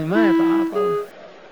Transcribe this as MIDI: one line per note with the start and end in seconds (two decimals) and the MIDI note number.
0.15 0.68 64
0.75 1.00 68